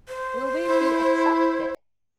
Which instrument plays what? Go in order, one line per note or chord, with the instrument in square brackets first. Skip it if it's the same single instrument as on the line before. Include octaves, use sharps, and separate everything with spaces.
[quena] C5
[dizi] E4